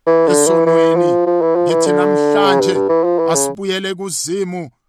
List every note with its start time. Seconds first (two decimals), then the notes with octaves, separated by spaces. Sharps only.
0.06 E3
0.27 D3
0.46 E3
0.66 E3
0.97 F3
1.26 F3
1.41 E3
1.56 F3
1.71 E3
1.86 D3
2.45 C#3
2.60 G2
2.74 G2
2.89 E3
3.04 F3
3.19 E3
3.34 C#3